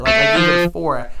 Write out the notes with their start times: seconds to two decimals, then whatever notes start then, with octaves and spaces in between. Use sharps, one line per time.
0.07 A3
0.36 F3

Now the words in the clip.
Like I gave it a four.